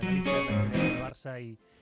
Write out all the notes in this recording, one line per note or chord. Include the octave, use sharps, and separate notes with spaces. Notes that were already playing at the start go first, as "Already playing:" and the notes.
F#3
C#4 G#4 C#5
G#2
E3 C4 D#4